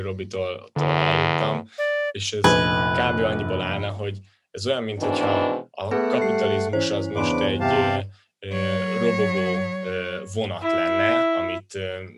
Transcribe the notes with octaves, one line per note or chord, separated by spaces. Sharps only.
E2 D3
D5
F1 A#1 B4 G#5
B2 D#3 E3 G#3 C4 D4
A3 B3 G#4 A4 B4 F#5
G3 C7
E3 C#4 C5
E2 C#3 D4 B4 C6 D6
C3 G4 F5 A5
F#3 C#5
E4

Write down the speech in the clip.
Robitól hallottam, és ez kb. annyiból állna, hogy ez olyan, mintha a kapitalizmus az most egy robogó vonat lenne, amit